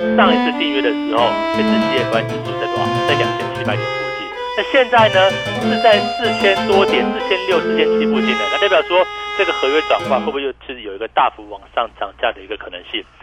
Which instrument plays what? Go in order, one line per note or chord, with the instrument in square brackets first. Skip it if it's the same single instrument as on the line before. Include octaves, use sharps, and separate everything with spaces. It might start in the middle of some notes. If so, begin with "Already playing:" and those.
Already playing: [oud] F3 A3
[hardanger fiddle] B3
D4
[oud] E3 G#3 [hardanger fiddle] E4
[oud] A3
G#3
D3 F3
C3 E3
B2 D3
B2 D3
[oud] C3 [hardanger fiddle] F4
[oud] C3
B2
C3
B2 D3
C3 E3
C3 E3
C3
B2
[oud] C3 [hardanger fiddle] G#4
[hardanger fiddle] B4
[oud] C3 [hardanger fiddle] D5
[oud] C3
C3 E3
E3 G#3
B3
[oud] F3 A3 [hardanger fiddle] F5
[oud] G#3 B3
[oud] A3 C4 [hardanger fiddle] F5
[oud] B3 D4
[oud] A3 C4 [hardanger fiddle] A4
[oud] G#3 B3
[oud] G#3 B3 [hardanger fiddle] C4
[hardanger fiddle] B4
[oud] F3 A3 [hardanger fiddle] A4
[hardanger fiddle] G#4
G#4
[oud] F3
E3 G#3